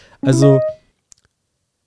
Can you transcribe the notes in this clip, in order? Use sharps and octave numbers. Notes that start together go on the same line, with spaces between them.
C#4
E4
D#5